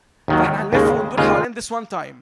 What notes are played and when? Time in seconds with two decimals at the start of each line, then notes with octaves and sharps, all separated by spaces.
0.28 D#2 D#3 F#3
0.73 D#2 C#3 G#3
1.18 D#2 C#3 G#3 F4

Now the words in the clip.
فإحنا هنلف وندور حوالين this one time.